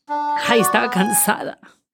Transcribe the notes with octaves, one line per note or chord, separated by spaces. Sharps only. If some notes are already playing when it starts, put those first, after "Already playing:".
D4
D5
F#4
B3
G#5